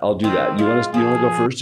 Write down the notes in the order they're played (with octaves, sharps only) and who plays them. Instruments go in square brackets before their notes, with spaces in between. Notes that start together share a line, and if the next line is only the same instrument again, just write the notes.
[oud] D#3 [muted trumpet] C4
[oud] G#3 [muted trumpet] F4
[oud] F3 [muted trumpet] G#4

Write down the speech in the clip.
I'll do that. You want to? You want to go first?